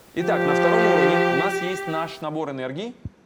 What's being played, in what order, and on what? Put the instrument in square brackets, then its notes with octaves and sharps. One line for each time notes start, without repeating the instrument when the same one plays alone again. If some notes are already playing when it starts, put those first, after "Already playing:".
[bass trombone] F3 [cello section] G4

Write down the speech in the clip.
Итак, на втором уровне у нас есть наш набор энергии,